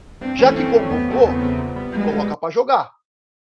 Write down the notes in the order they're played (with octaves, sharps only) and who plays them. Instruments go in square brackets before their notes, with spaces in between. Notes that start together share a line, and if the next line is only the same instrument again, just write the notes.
[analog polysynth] G2 [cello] C4
[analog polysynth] E3 A3 C#4
[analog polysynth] G2 [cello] C4
[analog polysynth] E3 A3 C#4
[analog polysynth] E2 [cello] B3
[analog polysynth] C#3 F#3 A3 C4
[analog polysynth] E2 [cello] B3
[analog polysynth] C#3 F#3 A3 C4
A#2
G3 B3
[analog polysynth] A#2 [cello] G#3
[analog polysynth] G3 B3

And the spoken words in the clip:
Já que convocou, coloca para jogar.